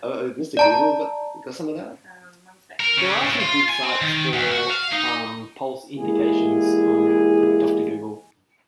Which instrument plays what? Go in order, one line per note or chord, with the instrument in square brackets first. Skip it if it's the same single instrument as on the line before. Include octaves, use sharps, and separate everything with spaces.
[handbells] D5 A5 A#5
[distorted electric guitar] A#4
C#3
A2
F4
G#5
C4
D#3
D2
F#4
F5
D#4
[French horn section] E3 G#3 A#3 E4 G4 G#4